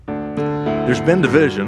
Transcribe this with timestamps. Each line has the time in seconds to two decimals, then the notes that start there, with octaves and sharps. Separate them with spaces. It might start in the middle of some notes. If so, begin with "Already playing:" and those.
0.08 D2 D4
0.37 D3
0.66 D2 E4
0.96 D2
1.25 G2 F#4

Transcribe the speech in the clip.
There's been division.